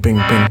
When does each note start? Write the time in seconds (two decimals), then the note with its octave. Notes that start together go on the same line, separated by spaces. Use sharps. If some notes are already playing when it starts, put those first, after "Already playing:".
0.14 B2 G3 C4 B5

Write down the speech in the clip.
ping, ping,